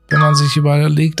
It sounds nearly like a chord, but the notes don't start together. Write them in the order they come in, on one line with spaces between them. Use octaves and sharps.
G#6 D#6 C#6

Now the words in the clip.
Wenn man sich überlegt,